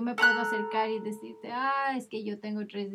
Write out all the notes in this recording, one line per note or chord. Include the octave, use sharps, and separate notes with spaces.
A4 A#5 B5 F#6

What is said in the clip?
me puedo acercar y decirte, ah, es que yo tengo tres